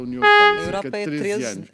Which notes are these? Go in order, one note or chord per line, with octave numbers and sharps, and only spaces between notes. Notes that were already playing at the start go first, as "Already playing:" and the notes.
G#4